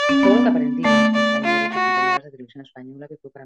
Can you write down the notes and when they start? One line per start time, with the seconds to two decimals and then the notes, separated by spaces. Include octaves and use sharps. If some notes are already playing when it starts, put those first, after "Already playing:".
Already playing: D5
0.09 C#4
0.23 B3
0.84 A3 D5
1.15 D5
1.44 F4
1.74 F#4